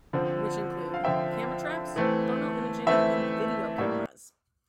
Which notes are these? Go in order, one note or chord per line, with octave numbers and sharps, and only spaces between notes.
D3 F3 C4
F5
D3 F3 C4 E5 G5
E3 A3 C4
E3 A3 C4 E5
A2 G3 A#3 D4 E5